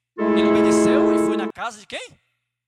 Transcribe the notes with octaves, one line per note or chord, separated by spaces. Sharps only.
G#3 A3 E4 F4 G#4 A4